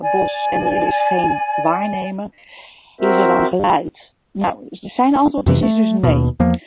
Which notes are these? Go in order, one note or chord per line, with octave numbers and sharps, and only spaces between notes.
D5 G#5
C4 F#4 A#4 C5 E5
F2 C3 E3
A3
D#2 B2
E2 F3 A#3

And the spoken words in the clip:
bos en er is geen waarnemer, is er dan geluid? Nou, zijn antwoord is, is dus nee.